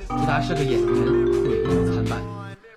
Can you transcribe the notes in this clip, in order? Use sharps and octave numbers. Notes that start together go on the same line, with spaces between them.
B2 B3 D4 G5
F5
G4
F4
B2 B3 D4 G4
F4
G4
A4
A2 F3 C4 E4 A4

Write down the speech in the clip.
说他是个演员，毁誉参半。